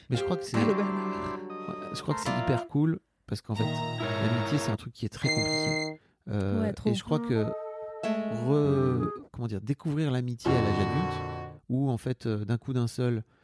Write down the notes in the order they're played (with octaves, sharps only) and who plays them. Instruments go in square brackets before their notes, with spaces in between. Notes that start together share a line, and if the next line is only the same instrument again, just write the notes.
[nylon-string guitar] G4 C5 F5
[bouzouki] D3 F#3 [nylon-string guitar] G3 G4 [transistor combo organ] D4 E4 C5
[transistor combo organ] D#5
A3 A#4 C5
[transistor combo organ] F3 A#3 [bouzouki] E4 F4 D5
[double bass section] A#2 D#3 [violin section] E5 A#5
[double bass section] G#2 [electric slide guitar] E4 A#4 C#5
[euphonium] D#3 [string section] C7
[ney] A#3
[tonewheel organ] A4 [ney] D#5
[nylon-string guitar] G#3 A3 E5
[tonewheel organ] F#2 D3 [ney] G4
[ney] G#4
[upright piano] F2 [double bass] A#2 D3 [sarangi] F#4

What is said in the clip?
mais je crois que c'est, Allô, Bernard. Ouais, je crois que c'est hyper cool parce qu'en fait, l'amitié, c'est un truc qui est très compliqué. Euh, Ouais, trop. Et je crois que re, comment dire, découvrir l'amitié à l'âge adulte, où en fait, euh, d'un coup d'un seul,